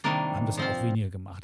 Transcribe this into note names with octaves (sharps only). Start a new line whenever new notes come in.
C3 D#3 G3 A#3 D4
F3 C4 F4